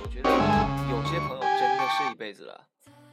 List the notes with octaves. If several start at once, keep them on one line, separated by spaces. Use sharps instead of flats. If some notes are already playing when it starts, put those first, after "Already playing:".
C4 C#4 D#4 F#4 G4 C#5
G2 D3 G#3 A4 E5 G#5
C#3
D2 C#6
G4 G#5
G5 A5 C#6 D6